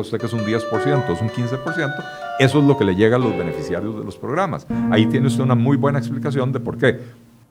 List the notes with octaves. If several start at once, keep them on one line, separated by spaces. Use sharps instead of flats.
D5
D5
F#4
B5
D5
F#5
D5
F5
A#5
C4 G4 A4 B4 C#5
A#2 A#3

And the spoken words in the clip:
usted que es un 10%, es un 15%, eso es lo que le llega a los beneficiarios de los programas. Ahí tiene usted una muy buena explicación de por qué,